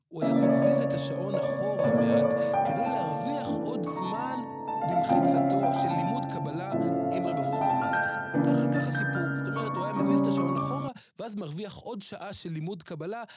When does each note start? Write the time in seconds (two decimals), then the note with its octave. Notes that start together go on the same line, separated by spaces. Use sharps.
0.21 C#3 E3 A#3 C#4 E5
0.35 D5
0.43 C#5
0.49 D5
0.62 C#5
1.34 C#5
1.43 D5
1.79 C#5
1.83 A2 E3 A#3 D5
1.98 D5
2.11 C#5
2.25 D5
2.54 G5
2.65 F5
2.86 A5
3.46 E3 A3 D4
3.86 C#6
3.96 A#5
4.05 A5
4.14 A#5
4.68 A5
4.81 F5
4.91 E5
4.95 F5
5.09 C#3 F3 C#4 G5
5.23 F5
5.36 E5
5.49 F5
5.63 G5
5.76 G5
5.90 A5
6.71 A2 F3 C#4 E5
6.92 F5
7.12 E5
7.25 E5
7.32 F5
7.52 A5
7.61 G5
7.70 A5
7.81 F6
7.93 G6
8.34 C#3 E3 A#3 D4
8.74 A6
8.95 G6
9.15 F6
9.56 C#6
9.76 A#5
9.96 C#3 G3 C#4 C#6
10.37 C#6
10.57 D6